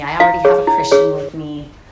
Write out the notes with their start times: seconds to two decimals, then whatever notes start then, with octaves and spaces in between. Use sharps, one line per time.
0.20 E4 F5
0.45 G#4 C#5
0.67 E4
0.91 G#4 C#5